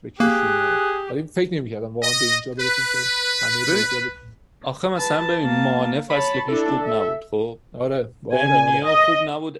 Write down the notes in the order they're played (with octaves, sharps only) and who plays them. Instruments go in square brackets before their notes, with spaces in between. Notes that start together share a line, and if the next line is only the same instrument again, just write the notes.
[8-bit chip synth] A#3 [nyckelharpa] G4 [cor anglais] G#4 [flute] F#6
[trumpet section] D#5
B4
[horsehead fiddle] B4 A5
A#3 A5
[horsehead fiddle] C#5 A5 [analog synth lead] B5
[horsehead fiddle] D4 E4 [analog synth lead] A4
[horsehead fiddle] E5
[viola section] G#5
D#5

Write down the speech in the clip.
بکشیم و ولی فکر نمی‌کردم واقعا به اینجا برسیم که همه بازی‌ها آخه مثلا ببین مانه فصل پیش خوب نبود خب؟ آره فرمینیو آره. خوب نبود